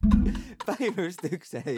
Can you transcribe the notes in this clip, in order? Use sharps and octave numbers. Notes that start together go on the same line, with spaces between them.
A3
B3
E4